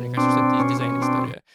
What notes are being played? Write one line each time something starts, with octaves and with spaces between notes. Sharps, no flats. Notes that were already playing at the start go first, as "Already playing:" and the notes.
Already playing: B2
C4 D4
B2 C#4
C#4
C4 D4